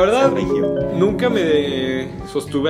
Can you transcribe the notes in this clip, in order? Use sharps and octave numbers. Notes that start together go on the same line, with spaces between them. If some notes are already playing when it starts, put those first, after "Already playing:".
C#3 F4
C#3 F#4
G#4
F3 D5
C#3 C#5
C#3
F#3
C#4
F#2
F3